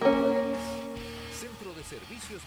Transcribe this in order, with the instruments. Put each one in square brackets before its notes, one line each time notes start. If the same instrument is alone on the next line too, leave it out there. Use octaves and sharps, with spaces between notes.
[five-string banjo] A#3 C#4